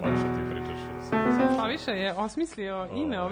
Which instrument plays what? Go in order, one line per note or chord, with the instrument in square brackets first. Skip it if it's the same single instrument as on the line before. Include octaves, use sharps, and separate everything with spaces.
[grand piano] E2 B2 F#3
[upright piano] A3
B3
C4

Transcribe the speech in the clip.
Slaviša ti pričaš da su savršeni. Pa više je osmislio ime Ovaj.